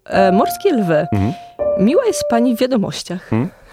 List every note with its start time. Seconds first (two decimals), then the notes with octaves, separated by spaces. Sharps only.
0.13 F5
1.59 D5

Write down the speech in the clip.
e, Morskie Lwy. Miła jest pani w wiadomościach.